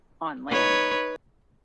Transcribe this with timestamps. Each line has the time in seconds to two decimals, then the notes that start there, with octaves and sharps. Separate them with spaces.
0.50 D#4 B4 C#5